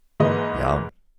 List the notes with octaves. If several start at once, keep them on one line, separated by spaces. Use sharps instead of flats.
G#2 E3 G#3 A#3 B4 D#5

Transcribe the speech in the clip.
ja,